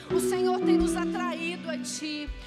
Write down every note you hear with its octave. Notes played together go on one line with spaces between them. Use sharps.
B3 F#4
B3
F#3 E4
F#3
B3
F#3
B3